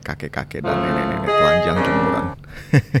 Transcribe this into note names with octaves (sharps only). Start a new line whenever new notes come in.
C#3 E3 F3 A3 E4 A4
G#4 D#5
C#3 G3 A#3 C4 D4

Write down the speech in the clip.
kakek-kakek dan nenek-nenek telanjang jemuran.